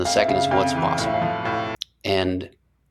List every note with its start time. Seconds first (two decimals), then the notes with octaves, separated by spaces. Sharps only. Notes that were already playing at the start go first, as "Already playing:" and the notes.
0.05 F2 F5
0.17 E5
0.28 C#3 F5
0.51 F2 F5
0.75 E3
0.98 A2 F5
1.06 E5
1.14 F5
1.22 F3
1.45 A2 F5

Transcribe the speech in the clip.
the second is what's possible. And